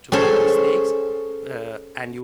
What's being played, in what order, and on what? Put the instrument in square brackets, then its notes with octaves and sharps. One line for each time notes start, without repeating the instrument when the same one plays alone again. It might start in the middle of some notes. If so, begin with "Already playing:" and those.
[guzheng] C#4 G#4 A4 C5